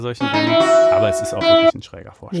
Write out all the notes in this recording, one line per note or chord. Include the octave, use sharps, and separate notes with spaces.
C#4
D#4
E4
F#4
E4